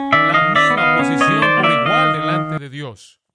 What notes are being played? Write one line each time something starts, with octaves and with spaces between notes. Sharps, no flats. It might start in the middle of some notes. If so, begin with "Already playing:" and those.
Already playing: C#4
D#3 D5 E5
D#5 F5
D#3
D5 E5
B3
D#5 F5
C#4
C#5 D#5
D#3
C5 D5
A#3
D5 E5
D#3 D#5 F5
D#3